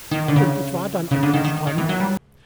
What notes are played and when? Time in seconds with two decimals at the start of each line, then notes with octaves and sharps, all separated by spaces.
0.11 D#3
0.28 D3
0.36 C#3
1.11 C#3
1.23 D3
1.34 D#3
1.44 D#3
1.67 D#3
1.78 E3
1.89 F#3
2.00 G3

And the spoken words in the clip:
Und ich war dann an dem Strand,